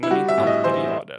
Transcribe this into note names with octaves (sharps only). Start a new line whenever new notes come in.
E4
G3 F#4
E5
A2
D#5
E3 C5